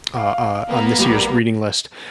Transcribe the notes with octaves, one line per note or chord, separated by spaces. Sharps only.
F5
A#3 B3 A#4
A#1 G3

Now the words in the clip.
uh, uh, on this year's reading list.